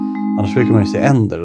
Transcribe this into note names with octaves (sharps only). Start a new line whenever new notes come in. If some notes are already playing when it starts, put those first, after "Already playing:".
Already playing: G#3 C4 D#4
G#3
C4 D#4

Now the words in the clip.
Annars brukar man ju se änder